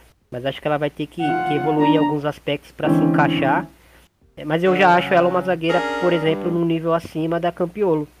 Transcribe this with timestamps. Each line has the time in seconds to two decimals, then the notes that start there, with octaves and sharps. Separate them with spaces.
1.21 F4 F#5
1.75 D4 A#5
2.84 D3 E3 G#3 C4 C#4
4.65 D3 F#3
4.91 C#3 F#3
5.70 C#4 D4 G#4 A#4
6.24 G2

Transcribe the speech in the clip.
Mas acho que ela vai ter que, que evoluir em alguns aspectos para se encaixar. É, Mas eu já acho ela uma zagueira, por exemplo, num nível acima da Campiolo,